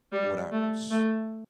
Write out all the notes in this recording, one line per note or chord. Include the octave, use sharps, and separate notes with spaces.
G3
A3
A3